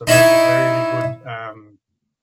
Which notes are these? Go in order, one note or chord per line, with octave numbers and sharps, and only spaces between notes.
D#4 E4 C#5 E5